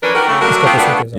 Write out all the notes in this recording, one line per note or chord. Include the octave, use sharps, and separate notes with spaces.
E3 F3 C#4 D4 A#4 B4
D#4 F#4 G4 A#4
C#3 A3
F#3 A3 D4 F#4 A#4
B3 C4 F4
A3 B3 D4